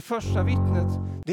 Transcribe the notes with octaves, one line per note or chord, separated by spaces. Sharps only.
F#1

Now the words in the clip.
första vittnet det